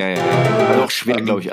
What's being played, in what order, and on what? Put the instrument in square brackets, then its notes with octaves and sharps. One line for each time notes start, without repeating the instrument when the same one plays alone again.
[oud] E3 F4 G4
C3 G#3
A3 E4
A#2 G#3 G4
C#4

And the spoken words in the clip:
Ja, ja, ja. Also auch schwer, ähm, glaube ich.